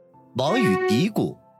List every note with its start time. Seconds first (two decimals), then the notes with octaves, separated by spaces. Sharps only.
0.48 F#4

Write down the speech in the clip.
王宇嘀咕